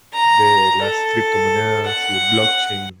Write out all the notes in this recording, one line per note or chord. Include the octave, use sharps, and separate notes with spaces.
A#5
A4
F#5